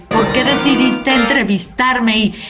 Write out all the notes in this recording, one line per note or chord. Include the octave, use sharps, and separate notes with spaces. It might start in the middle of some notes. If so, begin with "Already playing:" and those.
G1 C2 D#3 D5 A#6
D#3 F3 B3 D6 F6 D7
A4 A#4 D5 F5 G5 D#6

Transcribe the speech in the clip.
¿Por qué decidiste entrevistarme y,